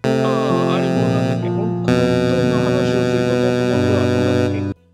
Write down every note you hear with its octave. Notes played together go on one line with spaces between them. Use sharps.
C3 A3
F3
A#2
F3
F2 B2
D3
G3
B3
G2
G2